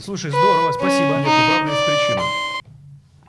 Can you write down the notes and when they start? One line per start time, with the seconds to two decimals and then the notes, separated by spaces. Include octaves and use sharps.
0.34 B4
0.81 C#4
1.26 D#4
1.69 D5
2.20 C6